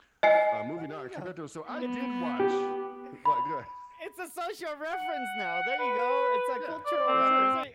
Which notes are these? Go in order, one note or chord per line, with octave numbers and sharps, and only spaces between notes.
D#5 G#5 C7
B3
G4
B5
F#5
B4
D5
C4